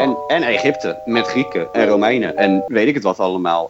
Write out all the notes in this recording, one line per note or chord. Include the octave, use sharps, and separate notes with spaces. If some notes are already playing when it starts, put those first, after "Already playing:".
Already playing: A4 D5 F#5 B5
C5 D#5 G5
A#4 C#5 F#5 A5 D6
D4 G4 A#4 D#5
B4 D5 G5